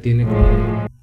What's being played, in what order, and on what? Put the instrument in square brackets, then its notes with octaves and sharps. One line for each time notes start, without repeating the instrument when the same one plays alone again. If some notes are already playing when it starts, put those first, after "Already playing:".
[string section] A2 F3 G#3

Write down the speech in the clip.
tiene como